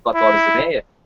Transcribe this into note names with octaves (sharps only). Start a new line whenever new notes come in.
E4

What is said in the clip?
4 horas e meia,